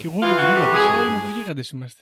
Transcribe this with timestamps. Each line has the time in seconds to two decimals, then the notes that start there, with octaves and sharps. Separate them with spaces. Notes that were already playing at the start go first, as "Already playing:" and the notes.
0.21 E3 F4
0.39 F#4
0.56 F2 G4
0.74 G#4